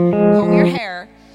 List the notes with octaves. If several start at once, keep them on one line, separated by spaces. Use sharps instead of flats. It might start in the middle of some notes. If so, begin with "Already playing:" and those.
Already playing: F3
G#3
F3